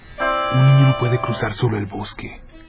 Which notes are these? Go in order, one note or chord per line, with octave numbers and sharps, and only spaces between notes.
C4 E4 C5 D5